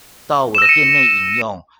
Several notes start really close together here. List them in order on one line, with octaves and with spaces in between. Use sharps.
E7 E6 A#6 D#7 C#7